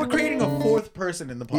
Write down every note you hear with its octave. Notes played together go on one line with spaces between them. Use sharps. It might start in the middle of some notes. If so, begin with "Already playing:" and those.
Already playing: B3
D#4 A4
C#3 D4
D4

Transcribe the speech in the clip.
we're creating a fourth person in the pod.